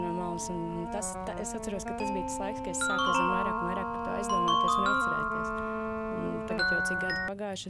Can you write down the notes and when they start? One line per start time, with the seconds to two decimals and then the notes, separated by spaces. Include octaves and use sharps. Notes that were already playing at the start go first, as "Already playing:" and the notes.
Already playing: A3 A#5
0.85 A#3
1.00 F#3
1.14 F#3
1.28 F3
1.42 A#3
1.57 A3
1.72 A3
1.85 A#3
2.00 C4 A5
2.81 F6
2.90 D#6
2.99 C#6
3.06 C6
3.10 A#3
3.14 C4 A#5
3.28 A#3
3.43 A3
3.58 A#3
4.29 C6
4.48 C#6
4.68 D#6
4.86 C4 F6
5.02 A#3
5.15 A3
5.30 A3
6.49 A3
6.58 F#3 F#6
7.10 A#6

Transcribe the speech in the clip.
no malas. Tas, tā, es atceros, ka tas bija tas laiks, kad es sāku aizvien vairāk un vairāk par to aizdomāties un atcerēties. Un tagad jau cik gadi pagājuši,